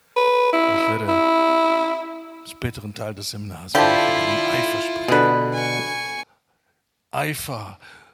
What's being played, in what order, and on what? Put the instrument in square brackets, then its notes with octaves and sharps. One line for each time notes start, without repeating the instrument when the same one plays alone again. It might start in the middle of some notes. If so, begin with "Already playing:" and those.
[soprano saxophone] B4
E4
E4
[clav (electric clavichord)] D3 [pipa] F3 G4 A4 [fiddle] E4 F4
[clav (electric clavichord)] B2 D3 [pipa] G#4 B4
[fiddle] G#5 C#6